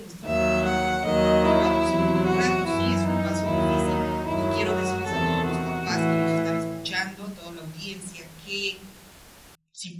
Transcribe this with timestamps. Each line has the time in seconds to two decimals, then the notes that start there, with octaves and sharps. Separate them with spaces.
0.24 D#2 D#3 F#3 E5
0.65 F#5
1.05 D#2 D#3 F#3 D#5
1.46 E4
1.85 E2 C3 F#3
2.25 F#4
2.66 F#2 E3 E4
3.06 D#4
3.46 D#2 D#3 F#3 E4
3.86 D#4
4.27 F#2 D#3 F#3 E4
4.66 F#4
5.07 E2 C3 D#3 A4
5.46 F#4
5.87 A2 E3